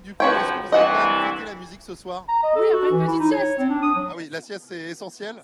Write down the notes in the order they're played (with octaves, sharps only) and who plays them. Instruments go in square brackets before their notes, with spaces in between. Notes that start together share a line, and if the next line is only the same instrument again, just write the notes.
[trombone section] B1 C#3 F3 [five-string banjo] B4 C#5 G5
[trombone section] C2 G2 E3 [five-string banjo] D#5 F#5
[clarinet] A#5
D#5
A4
F#4
E3
E4
D#4
C#5
C4
D4
D#6
F#3